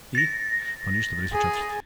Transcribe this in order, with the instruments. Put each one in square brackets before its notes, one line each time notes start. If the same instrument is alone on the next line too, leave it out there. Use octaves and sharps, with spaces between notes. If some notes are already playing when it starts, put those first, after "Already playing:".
[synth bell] A6 A#6
[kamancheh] G#4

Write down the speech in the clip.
I? Pa ništa, bili smo četvrti.